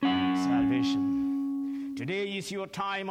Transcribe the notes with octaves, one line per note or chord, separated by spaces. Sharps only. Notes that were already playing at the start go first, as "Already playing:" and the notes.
C#4 F#5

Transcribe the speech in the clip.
salvation. Today is your time